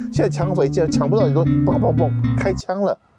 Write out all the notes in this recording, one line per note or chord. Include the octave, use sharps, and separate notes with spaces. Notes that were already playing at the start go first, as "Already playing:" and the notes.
Already playing: A3 B3
D3
D3
D2
C#4
C#3 A#3 C4
C#3 B3 C#4
D#2 C4 D4
A#2 B3 C#4
A#2 B3 C#4
C2 A#3 C4